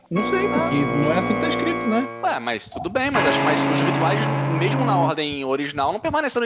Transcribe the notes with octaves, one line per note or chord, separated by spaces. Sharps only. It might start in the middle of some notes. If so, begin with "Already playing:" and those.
A#1 A#2 B3 C#6
C#3 C#4 D4 E4 G#4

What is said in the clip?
Não sei, porque não é assim que tá escrito, né? Ué, mas tudo bem, mas, as- mas os rituais, mesmo na ordem original, não permaneceram